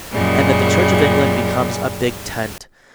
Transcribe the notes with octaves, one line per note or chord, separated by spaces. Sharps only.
F#2 A#2 C#3 G3 G#3